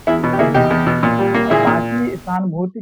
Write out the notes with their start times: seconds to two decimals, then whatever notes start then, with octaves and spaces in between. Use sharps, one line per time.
0.07 E2 E4 G#4
0.24 B2
0.33 G4
0.39 A#3 E4 G#4
0.54 E2 D#4 G4
0.70 E2
0.87 B2
1.03 A#2
1.19 G3
1.34 A#3
1.50 A#2 E4 G#4
1.67 A#2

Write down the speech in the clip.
की बिहार में। बाकी सहानुभूति